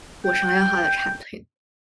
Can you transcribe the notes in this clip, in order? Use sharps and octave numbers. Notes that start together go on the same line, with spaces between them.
G5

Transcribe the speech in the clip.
我商业化的产品，